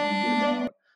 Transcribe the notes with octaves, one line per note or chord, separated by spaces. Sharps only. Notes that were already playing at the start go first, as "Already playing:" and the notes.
Already playing: D4
G3
B3
A3
B3